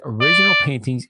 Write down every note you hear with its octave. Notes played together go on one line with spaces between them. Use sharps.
D5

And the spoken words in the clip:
original paintings